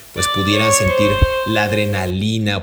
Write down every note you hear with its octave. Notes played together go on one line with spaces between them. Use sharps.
D5
C#5
C5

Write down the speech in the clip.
pues pudieran sentir la adrenalina